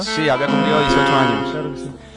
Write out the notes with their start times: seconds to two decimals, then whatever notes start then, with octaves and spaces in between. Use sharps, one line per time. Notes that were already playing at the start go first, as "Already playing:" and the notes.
0.06 A3
0.34 E4
0.47 C#3 G#3 C4 C#4
0.88 C4 F4 G4